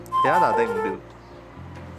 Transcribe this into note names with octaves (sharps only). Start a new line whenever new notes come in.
C6
G5
A5
A#4
A#4
A4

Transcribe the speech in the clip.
ရတာတိတ်မတူ